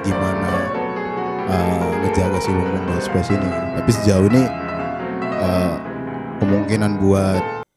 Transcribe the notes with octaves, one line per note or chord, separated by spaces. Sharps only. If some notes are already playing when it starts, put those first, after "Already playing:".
Already playing: D#2 C#3 F3 A3 A#4 C5
D#2 D5
C#3 F3 A3
D5
B2 C#5
F#3 B3 A4
B2 G#4
F#3 B3 F#4
A2 G4
G#4
F#3 A#3 A4
A2 A#4
G#4
F#3 A#3 A4
A#4
C#2 B4
A#4
B2 G3 A4
A#4
C#2 B4
B2 G3 C5
E2 F5
C3 F3 G#3 C4 E5
E2 E5
C3 F3 G#3 C4
E2 D#5
C#3 F3 G#3
E5
E2 F5
C#3 F3 G#3
E5
B2 F5
F#3 A3 C4
B2 E5
D#5
F#3 A3 C4
D2
C3 E3 G#3
D2
C3 E3 G#3
D4
G2 D#4
D#3 G#3 B3
G2
D#3 G#3 B3
A#2 A4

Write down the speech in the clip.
gimana uh, ngejaga si lumbung dot space ini gitu tapi sejauh ini uh, kemungkinan buat